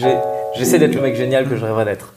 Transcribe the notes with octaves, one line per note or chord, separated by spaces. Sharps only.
A4 C#5 D#5 F#5 G#5
F3 B3 D4 E4 F#4 G4
D#4 C#5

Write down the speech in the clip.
j'essaie d'être le mec génial que je rêverais d'être.